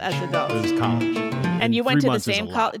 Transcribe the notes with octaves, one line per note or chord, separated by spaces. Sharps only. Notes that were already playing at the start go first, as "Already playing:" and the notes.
C#3
D5
F4
E4
A#2
E4
A3
C3
F3